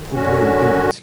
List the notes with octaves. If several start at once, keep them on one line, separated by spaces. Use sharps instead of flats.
F#2 D3 F#3 C#4 F#4